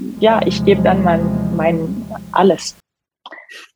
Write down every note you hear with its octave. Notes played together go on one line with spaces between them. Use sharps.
D#2 C3 E3 F3 G3 G#3